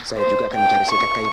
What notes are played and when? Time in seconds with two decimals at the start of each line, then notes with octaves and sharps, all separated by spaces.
0.17 C5
0.54 G5
0.91 C#6